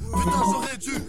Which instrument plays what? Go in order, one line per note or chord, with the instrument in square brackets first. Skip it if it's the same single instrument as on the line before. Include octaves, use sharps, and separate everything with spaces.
[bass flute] F#3 [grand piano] B5
[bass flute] F3
[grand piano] B5
[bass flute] F#3
[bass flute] G3 [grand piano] A#5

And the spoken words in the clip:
Putain j'aurais dû.